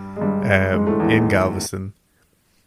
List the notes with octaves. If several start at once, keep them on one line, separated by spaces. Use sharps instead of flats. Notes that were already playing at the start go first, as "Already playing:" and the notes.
Already playing: G2 G3
G#3
G2 G3
G#2 G#3
A2 A3
E2 E3
D#3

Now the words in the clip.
um, in Galveston.